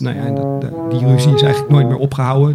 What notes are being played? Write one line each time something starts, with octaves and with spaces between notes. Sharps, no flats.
C#3
E3
B2
G#4
A#2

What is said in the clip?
Nou ja, en dat- die ruzie is eigenlijk nooit meer opgehouden.